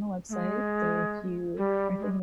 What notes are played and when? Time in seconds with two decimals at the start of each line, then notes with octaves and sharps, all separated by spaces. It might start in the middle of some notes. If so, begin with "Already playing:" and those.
0.29 A3
0.33 G#3
1.57 G3
2.00 G#3